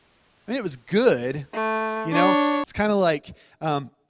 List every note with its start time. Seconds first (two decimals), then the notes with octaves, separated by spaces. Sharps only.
1.53 A3
2.11 D4 C#5